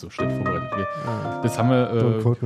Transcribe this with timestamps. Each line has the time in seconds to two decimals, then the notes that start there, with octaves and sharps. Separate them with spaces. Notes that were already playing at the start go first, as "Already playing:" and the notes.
0.18 C2 C3 G3 C4 D#4 D#5
0.46 D#5
0.72 D5
1.07 A#4
1.24 D3 F3 C4 F5
1.43 D#5
1.61 F5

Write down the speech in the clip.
so schlecht vorbereitet. Wir, Ah, das haben wir, äh,